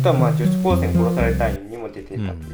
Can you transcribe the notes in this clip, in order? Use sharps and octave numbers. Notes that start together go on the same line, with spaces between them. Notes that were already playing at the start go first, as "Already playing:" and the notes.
Already playing: C3
D#3
F#3
F2
F3
C2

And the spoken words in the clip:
あとはまあ女子高生に殺されたいにも出てたという